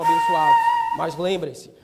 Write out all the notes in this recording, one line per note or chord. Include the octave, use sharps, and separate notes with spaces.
A#5